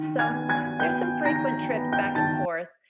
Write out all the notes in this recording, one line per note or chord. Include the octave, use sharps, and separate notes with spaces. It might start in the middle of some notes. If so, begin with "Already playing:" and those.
Already playing: D#3
G#5 G#6
B3
G#5 G#6
B3 G5 G6
D#3 A#5 A#6
B3
G5 G6
D#3 A5 A6